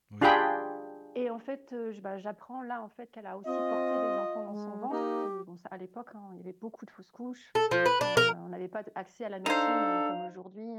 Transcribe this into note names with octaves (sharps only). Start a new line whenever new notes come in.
D4 F4 G4 G#4 G5 B5
C4 F4 D#5
G#3
A#3 D#4 G4
A4
F3
B4
D4
A#4
D4 D#4 A4 C5 F5 A#5